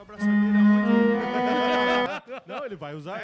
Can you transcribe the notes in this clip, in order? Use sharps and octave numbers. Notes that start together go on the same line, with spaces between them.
G#3
G#3
A#3
B3